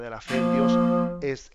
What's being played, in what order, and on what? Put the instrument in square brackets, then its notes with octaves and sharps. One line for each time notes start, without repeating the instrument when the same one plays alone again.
[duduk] F3 [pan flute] A#3